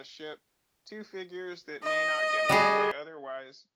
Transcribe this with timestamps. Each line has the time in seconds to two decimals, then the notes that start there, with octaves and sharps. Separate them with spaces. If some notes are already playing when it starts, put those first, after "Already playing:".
1.83 D#5
2.49 G3 F#4 G#4